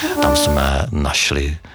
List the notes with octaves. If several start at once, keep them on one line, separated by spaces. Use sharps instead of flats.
D#4
F#4
D4